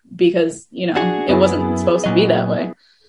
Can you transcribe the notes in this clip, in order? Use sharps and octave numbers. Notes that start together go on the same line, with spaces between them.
D4 F#4 G#4
F#2 B3 E4 G#4
A#2 F#3 D#5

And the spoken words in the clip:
because you know it wasn't supposed to be that way